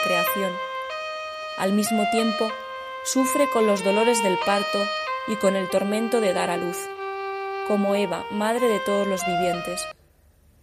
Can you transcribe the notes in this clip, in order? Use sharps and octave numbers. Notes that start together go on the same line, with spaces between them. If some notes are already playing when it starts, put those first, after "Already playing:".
Already playing: D#5
C5
D#5
F5
D#5
C5
C5
A#4
D#5
C5
G4
G4
A#4
C5
F5
D#5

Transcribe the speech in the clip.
creación. Al mismo tiempo, sufre con los dolores del parto y con el tormento de dar a luz, como Eva, madre de todos los vivientes.